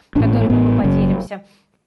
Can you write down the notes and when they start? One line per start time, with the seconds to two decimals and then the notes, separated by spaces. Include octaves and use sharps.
0.15 A1 D4
0.20 A2 C#4
0.33 B3
0.41 A3
0.50 A1 A2 B3
0.84 F#1 F#2 C#3